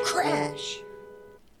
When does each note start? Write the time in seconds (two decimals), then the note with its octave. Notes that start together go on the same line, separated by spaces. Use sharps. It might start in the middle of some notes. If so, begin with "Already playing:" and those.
Already playing: G#4 B4
0.24 D3